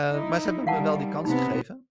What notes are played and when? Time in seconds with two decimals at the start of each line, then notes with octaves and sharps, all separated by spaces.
0.12 D#4 E4
0.67 D#3 G3 F5 F#5 A5
1.25 C3 B3 D#4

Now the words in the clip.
maar ze hebben me wel die kans gegeven.